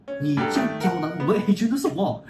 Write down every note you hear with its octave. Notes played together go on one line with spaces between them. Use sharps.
C#4
G2 F#4 G4 A4 A#5
D#3 A3
A#4 F#5
B3